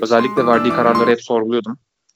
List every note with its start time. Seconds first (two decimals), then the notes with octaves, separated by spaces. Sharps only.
0.19 G#3 C6
0.36 E3 D6
0.53 D4 E6
0.69 E3 D6
0.86 G#3
0.95 C6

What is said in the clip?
Özellikle verdiği kararları hep sorguluyordum.